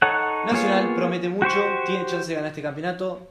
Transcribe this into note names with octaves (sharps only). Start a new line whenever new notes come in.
D#4 A4 C#5 F#5
A#3 B3 F4 G#4 C#5
F#4 G4 C5 C#6